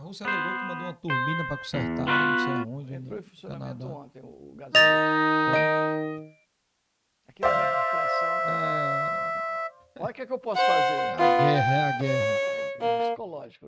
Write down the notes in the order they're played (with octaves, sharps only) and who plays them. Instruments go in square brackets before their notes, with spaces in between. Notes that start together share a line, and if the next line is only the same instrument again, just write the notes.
[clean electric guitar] B3 C5
C5
E2
B3 F4 F#4 A#4 B4
[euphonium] D#3 [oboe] D#4 [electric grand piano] D#5 [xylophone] A6 F7
[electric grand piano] D#5 D7
[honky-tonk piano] C5 D5 F5 [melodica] E5
[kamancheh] C5 F#5
B3 F4
G5
C#5
A#3